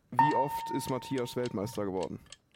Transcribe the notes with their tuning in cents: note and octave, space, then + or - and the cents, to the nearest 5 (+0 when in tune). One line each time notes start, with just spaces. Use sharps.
A#5 -35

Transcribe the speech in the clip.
Wie oft ist Matthias Weltmeister geworden?